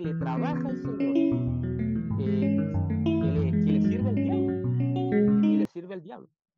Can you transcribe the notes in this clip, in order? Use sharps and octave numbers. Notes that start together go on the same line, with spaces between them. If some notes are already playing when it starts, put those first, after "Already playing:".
E3
C#3
B3
C#3
F#3
C#3
C#4
E4
B2
E2
F#3
A3
E3
G#2
G#3
C#4
D#3
F#2
A3
E4
E3
F#2
G#3
D#4
F#3
G#2
C#4
F#4
F#3
B2
C#4
F#4
G#3
C#3
D#4